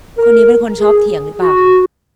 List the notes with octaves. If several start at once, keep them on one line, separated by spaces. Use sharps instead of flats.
A#4
G#4
F#4